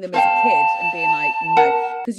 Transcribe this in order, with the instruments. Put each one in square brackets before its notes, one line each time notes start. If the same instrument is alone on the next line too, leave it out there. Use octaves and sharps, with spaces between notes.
[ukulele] C5 F5 G5 [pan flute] A5
[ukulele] A#4 F#5